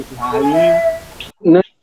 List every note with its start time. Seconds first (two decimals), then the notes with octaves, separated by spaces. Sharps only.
0.22 C#6
0.32 A4
0.43 G#5
0.53 E5